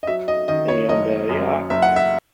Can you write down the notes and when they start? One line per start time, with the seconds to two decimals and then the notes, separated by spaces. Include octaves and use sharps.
0.03 D#5
0.07 F#3 E5
0.28 D#5
0.48 D#3 D#5
0.68 C#5
0.89 F#1 D#5
1.29 F#2
1.70 F#1 E5
1.82 F#5
1.96 E5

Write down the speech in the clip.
and uh, you know, I,